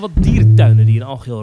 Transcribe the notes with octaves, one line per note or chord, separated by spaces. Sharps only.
F#3
D3
A3
G2
A2